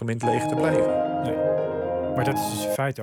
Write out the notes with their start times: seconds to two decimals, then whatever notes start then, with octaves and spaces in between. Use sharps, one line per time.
0.22 D#3 G#5
0.40 D#3
0.56 F2 A#4
0.65 C5
0.72 F2 D#5
0.88 D#3 F5
1.05 F2 F5
1.21 D#3 D#5
1.28 A#4
1.34 D#3 C5
1.46 G#4
1.55 F2 A#4
1.71 F2 C5
1.82 F5
1.87 F2 D#5
2.03 D#3 F5
2.20 G#2 G#5
2.32 D#3 G#5
2.45 D#5
2.53 D#3 C5